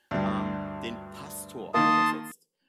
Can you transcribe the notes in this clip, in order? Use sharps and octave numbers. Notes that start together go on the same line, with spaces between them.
D2 G2
D#3 A#3 A5 C6 D#6